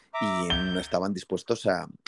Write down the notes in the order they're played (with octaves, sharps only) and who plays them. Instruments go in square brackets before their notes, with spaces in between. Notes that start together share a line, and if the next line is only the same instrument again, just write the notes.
[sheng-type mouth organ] E5 A#5 D6
[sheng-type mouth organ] G6 [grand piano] G7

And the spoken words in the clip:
y no estaban dispuestos a,